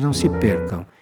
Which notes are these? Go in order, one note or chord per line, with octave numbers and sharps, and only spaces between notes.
E2 C#3 F3
A4
A#4
B4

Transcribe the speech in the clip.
não se percam.